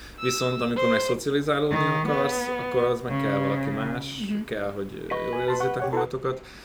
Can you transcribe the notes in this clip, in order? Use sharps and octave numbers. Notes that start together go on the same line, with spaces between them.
E6
C5
D#3
B3
C#3
B4 D#5 E5 C#6
G#5
A5 C6
F#5 C#6
G4 C#5 F#5
E4 F#4 A4 F#5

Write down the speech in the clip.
Viszont amikor meg szocializálódni akarsz, akkor az meg kell valaki más, uh-huh. kell, hogy jól érezzétek magatokat,